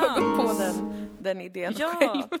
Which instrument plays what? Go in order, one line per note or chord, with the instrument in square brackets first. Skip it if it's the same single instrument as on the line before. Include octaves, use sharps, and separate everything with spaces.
[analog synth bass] G#3 [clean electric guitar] A3 D#4 [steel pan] C#4 C6 C#6 [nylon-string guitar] G#4 A#4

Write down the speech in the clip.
Du har alls. gått på den, den idén Ja, själv,